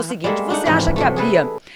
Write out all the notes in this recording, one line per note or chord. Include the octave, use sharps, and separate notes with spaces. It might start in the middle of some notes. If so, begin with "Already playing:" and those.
G3 G#3 A#3 A4 E5
D4 D#4 F#5
G#2 C3 E3 F3 G3
C3 F#3 A3
G#4 A4 B4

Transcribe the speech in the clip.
o seguinte: você acha que a Bia